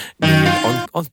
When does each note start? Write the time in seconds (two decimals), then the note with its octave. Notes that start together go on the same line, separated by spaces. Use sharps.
0.22 D#3
0.46 F4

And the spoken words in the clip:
Niin on, on,